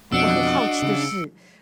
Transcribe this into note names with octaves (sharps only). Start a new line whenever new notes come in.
F2 B2 D4 F#4 D#5 E6 C#7 D7
C#3